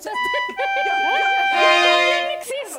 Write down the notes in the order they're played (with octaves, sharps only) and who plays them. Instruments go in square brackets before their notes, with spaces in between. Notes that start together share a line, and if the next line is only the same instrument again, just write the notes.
[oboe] B5
G5
[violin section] F4 D#5